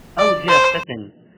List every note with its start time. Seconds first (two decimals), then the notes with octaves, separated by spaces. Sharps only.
0.19 D5
0.48 C5